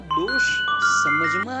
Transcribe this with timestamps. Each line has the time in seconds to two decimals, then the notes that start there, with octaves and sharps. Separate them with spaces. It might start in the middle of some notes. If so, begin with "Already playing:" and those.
0.11 C6
0.28 F#6
0.48 F#7
0.68 D6
0.82 F6
1.07 C7
1.24 A#6